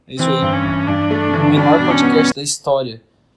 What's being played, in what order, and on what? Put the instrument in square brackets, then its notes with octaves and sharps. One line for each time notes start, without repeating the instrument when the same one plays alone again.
[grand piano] E3 [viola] C4
[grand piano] G2
[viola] C#4
[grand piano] E3
[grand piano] G2 [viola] D4
[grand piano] A3
E3
[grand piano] G3 [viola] D4
[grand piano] B2
[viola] C#4
[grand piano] B3